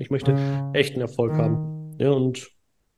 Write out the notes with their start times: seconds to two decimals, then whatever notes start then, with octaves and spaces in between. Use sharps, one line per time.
0.22 C#3
1.29 D#3